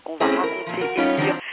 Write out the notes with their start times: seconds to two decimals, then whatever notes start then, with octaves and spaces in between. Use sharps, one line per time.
0.20 A3 C4 C#4 E4 G#4
0.44 A#4
0.66 A#2 F3
0.81 F#4 A#4
0.97 G3 A3 C#4 D#4 F4 C#5
1.17 D#3 F3 F#3 C4 D4 D#4